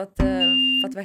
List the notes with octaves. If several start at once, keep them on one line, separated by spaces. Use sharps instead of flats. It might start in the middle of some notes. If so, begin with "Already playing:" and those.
C4
F7